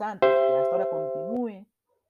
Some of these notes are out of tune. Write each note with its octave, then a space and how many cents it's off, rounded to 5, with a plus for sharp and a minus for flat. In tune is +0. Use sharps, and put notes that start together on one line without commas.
G4 +0 C5 +0 E5 +25